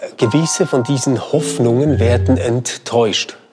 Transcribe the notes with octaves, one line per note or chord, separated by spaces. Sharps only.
F#5 G5 A#5 C6 F6
E3 C#4 A4
F#2 G4 G#6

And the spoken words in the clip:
gewisse von diesen Hoffnungen werden enttäuscht.